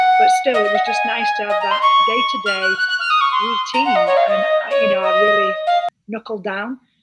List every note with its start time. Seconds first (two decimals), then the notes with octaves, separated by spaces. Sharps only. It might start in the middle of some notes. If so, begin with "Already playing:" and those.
Already playing: F#5
0.54 D#5
0.64 D#5
0.74 F#5
0.85 G#5
1.49 D#5
1.60 A#5
1.70 C6
1.82 C#6
2.45 F6
2.61 F#6
2.77 F#6
2.88 F#6
2.99 F6
3.10 D#6
3.20 C#6
3.31 C6
3.73 A#5
3.85 F#5
3.95 D#5
4.06 C#5
4.16 F5
4.27 D#5
4.70 C#5
5.02 D#5
5.66 F5